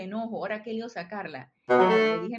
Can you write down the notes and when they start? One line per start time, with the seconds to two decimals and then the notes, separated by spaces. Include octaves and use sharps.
1.69 B2
1.79 F#3
1.89 A3